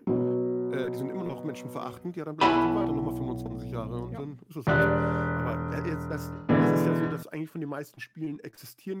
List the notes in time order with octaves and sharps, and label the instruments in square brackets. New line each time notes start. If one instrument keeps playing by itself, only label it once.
[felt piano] B2 F#3
[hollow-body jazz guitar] B1 E4 F#5 G#5 B5
[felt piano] E1 G4 D5 F#6
B2 D3 E3 G#3